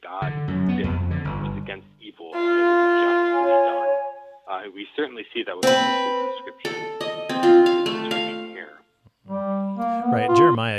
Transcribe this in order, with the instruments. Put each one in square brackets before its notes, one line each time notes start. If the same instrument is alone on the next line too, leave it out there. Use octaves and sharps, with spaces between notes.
[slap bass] D3
F#2
B3
F2
D3
G1
[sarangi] F4
[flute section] C#5 G#5
[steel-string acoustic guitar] C4 B4
[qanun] A4
D#5
C4
F4
F5
A3
F5
[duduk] G3
A#3
B3
F4